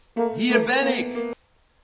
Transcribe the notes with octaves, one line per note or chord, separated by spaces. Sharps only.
A3 A#3
A3 A#3
A#3 B3
A#3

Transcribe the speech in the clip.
Hier ben ik.